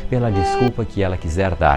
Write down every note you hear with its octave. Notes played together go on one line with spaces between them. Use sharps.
G4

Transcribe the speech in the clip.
pela desculpa que ela quiser